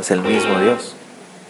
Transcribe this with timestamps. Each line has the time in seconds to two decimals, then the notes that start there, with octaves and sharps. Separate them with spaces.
0.24 C4 F#4 A#4
0.34 C#4
0.43 C4 F#4 A#4